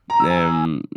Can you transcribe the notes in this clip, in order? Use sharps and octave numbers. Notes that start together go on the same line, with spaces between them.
A#5
E6
G#5